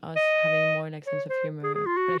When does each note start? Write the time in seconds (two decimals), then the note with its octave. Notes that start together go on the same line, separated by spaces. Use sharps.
0.16 D#5
1.06 C#5
1.30 C5
1.63 G#4
1.75 G#4
1.86 F4
1.97 F#4